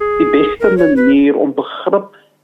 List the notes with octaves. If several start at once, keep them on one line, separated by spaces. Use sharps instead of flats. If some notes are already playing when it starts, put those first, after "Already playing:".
Already playing: G#4
A#4
C#5
B4